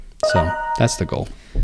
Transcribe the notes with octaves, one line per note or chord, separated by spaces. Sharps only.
D#5
F#6
A#5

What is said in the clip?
So that's the goal.